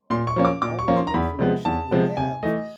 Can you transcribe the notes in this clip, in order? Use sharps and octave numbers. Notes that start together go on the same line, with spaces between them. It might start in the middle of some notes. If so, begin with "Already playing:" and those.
A#2 C6
C#6
F3 A#3 C#4
D6
A#2 D6
C#6
F3 A#3 C#4
C6
A#5
E2 B5
C3 F3 G#3 B3
E2 A5
C3 F3 G#3 B3
C3 G#5
E3 A3 D#5